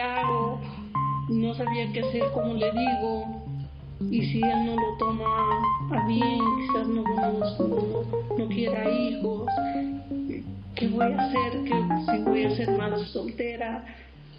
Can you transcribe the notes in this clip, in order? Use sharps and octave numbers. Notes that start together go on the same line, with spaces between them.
A#5
C#3 C6
G#3
D#2
G#3
C#3 C6
D#2
C#3
C#3
C#3 A#5
G#3
D#2 C5
C#3 C#5
D#2 D#5
G#3
D#5
D#2 F5
G5
D#2
C#2
C#2
C#3
C#2
C#2
G3
C#3
C#2
G5
C#2 G#5
C#2
A#5
C#2
C#6
C#2
C#2 C#6
C6
C#2
A#5
C#2 C6
C#3
A#2 A#5
C4
A#5
C2
C#6
C6
C4
C4 C#6
C2
G3 A#5
G5
G3 F5
A#2 D#5
G3 C#5
A#4
A#2 G#4
A#2 A#4
A#2 A#4
A#2 G#4
G3
G3 C#5
C#4 D#5
C#4
G3
G2
G5
C#4 F5
C#4
G2
C#4
G2
G2
G2
G3
G3 F5
C#4 G5
G2 C6
C#4
F3 A#5
D#4 G#5
D#4 F5
C4 G4
A#2 G#4
A#2
G4
F3
G#4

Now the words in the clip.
hago, no sabía qué hacer, cómo le digo, y si él no lo toma a bien, quizás no, no, no quiera hijos, ¿qué voy a hacer? ¿Qué, si voy a ser madre soltera?